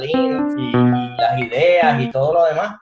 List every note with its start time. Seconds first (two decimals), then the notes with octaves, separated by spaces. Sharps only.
0.14 C4
0.39 D4
0.74 B2
0.92 F#5
1.19 F5
1.42 C#7
1.82 A#3